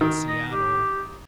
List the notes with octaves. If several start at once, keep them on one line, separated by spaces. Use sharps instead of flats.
D#3
D#5
G4